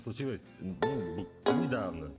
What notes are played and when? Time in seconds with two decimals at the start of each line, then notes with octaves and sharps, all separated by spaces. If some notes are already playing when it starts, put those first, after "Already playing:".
0.82 A4
1.46 B3 C#4 G#4